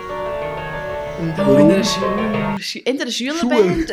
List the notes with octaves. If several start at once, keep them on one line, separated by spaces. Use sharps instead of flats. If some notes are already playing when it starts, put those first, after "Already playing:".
Already playing: F#3 A#4
D4
A3
D#3
F#3
D4
A3
D#3
F#3
D4 A#4 D5
A3
D#3
F#3
D#4 A4 C5
A3 G4 A#4
D#3 G4 A#4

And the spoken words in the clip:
Und Oh, warum? in einer, Schul Schü in einer Schülerband.